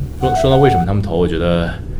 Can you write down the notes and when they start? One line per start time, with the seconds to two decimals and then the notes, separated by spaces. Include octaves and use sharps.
0.21 F#5
0.36 E5
0.50 F#5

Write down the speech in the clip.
说说到为什么他们投，我觉得